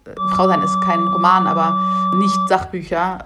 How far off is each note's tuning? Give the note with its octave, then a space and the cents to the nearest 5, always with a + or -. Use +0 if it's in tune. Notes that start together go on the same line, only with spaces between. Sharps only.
F#3 +20 D6 -20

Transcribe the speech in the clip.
Frau sein ist kein Roman, aber nicht Sachbücher.